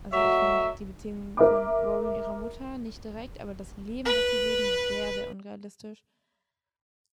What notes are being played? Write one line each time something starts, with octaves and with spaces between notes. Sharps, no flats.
F#3 A3 F#4 C#5 D#5 E5
A#4 E5 D6
B4